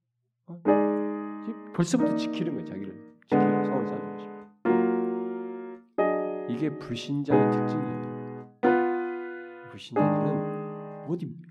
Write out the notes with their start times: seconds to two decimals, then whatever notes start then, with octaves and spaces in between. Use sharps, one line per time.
0.65 G#3 D#4 G#4 D5
1.98 A#3 D#4 A#4 D5
3.32 D3 G#3 B3
4.65 F#3 A#3 F4
5.98 F#3 D4 G#4 D#5
7.30 B2 G#3 B3 D#4 G#4
8.63 B3 F4 B4
9.96 D#3 G#3 D4 G#4